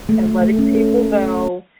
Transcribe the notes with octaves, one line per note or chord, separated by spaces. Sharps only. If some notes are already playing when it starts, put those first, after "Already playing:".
A3
A3
A3
C#4
A4